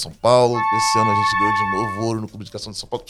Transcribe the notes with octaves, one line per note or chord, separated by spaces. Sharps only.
A5 C#6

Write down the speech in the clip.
São Paulo. Esse ano a gente ganhou de novo ouro no Clube de Criação de São Paulo.